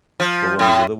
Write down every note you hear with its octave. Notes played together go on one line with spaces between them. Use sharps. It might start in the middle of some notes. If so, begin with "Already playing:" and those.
F3
A2